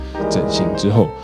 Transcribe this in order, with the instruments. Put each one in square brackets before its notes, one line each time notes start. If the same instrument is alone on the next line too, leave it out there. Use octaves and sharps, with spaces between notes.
[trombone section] D#2 E3 G3 G#3 A#4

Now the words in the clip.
整形之后，